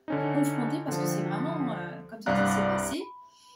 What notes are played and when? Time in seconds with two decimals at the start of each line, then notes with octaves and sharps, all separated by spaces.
0.08 D3 C#4 D#4
0.88 D3 F3
2.26 C2 G2 D5 F5 A#5 F#6